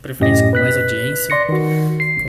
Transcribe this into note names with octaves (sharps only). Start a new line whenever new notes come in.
F#2 A2 C#4 G4 D#5 A#6
B4 F#6 B6
D5 C6 A#6 C#7
D#3 F#4
C7